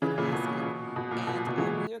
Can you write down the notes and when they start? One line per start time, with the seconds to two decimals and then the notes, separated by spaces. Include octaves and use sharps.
0.02 C#3 E3
0.18 A#2 C#3
0.33 B2
0.96 B2
1.11 A#2
1.27 B2
1.36 A#2
1.47 B2
1.58 E3 G#3